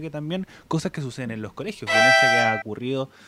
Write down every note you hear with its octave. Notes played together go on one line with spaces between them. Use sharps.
E5 G5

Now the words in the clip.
que también cosas que suceden en los colegios, violencia que ha ocurrido